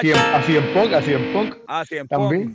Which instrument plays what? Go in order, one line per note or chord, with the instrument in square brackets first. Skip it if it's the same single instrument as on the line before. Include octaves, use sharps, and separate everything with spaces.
[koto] A#3 A4 [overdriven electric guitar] C4 D#4 [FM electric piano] A#4